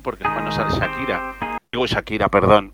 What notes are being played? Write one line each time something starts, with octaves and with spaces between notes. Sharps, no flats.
D#3 G#3 D#4 G#4
C4 G4 C5
A#3 D#4 G#4